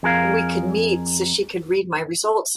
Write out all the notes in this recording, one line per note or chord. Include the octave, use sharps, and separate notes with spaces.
F2 G#4 A#4 F5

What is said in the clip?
we could meet so she could read my results.